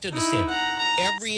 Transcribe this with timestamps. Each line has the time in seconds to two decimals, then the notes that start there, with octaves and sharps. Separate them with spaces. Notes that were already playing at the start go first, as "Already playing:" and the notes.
0.11 D#4 E4
0.49 F#5 A#5
0.79 A#5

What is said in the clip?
to understand, every